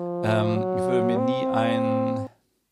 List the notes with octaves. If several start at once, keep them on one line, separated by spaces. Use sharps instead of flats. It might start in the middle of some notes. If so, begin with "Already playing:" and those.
Already playing: F3
F#3
C4